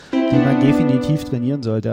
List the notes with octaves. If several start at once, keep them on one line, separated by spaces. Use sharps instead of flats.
C4 E4
B3 D4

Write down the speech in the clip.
die man definitiv trainieren sollte.